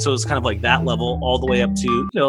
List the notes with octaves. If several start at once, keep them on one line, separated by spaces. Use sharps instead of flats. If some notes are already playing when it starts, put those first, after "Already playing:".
Already playing: A2
E2
E3
D2
G3
D6